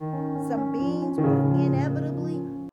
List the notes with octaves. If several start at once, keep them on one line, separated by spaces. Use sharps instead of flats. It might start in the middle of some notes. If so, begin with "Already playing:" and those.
Already playing: D#3
C#4
C#4
C#4
F3
C#4
D#3
A2 C#3
F3
A2
A#3
F3
C#4